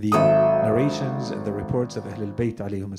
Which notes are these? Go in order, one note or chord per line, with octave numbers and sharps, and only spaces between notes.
G#1 F#3 A4 E5 D#6